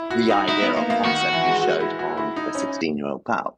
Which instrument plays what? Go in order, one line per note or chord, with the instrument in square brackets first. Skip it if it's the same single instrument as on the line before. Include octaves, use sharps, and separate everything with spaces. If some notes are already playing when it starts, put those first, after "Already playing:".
Already playing: [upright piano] E4
F#4
D#4
[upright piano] D#4 [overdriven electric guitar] E4
[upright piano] B3
A#3
A#3
[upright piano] D#3 [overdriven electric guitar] F#4
[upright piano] E3
G#3
F#4
E4
F#4
E4
D#4
C#4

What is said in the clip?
the idea or concept you showed on a 16 year old girl.